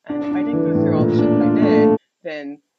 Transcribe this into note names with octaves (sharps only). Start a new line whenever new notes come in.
D4
D4
E3
A2
A#2
D4
F4
A3